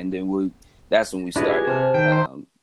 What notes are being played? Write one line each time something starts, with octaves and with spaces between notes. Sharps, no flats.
D4 E4 F4 G4 G#4 B4 D#5
G#5
C3 C5 A5 F6
D#3 G5
C5 A#5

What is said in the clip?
And then we that's when we started um,